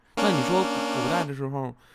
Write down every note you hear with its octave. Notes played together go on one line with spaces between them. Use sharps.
A#3 C#4 D4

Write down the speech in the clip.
那你说古古代的时候